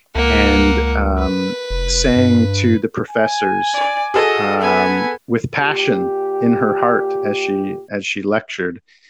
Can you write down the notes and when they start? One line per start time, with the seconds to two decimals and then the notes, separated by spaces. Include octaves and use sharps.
0.15 C#2 A#3 F#5
1.19 B4
1.70 F1
2.16 G2
3.11 G#5
3.73 D5
4.14 F#4 G#4 A4 D#5
4.60 B3 G#5
5.60 A#2 G4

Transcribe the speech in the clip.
and um, saying to the professors um, with passion in her heart as she as she lectured